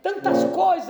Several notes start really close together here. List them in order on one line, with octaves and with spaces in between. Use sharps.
C#3 F3 A#2